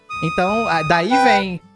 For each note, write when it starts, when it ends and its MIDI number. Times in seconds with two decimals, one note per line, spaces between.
0.10 0.99 87
1.11 1.40 71
1.11 1.36 79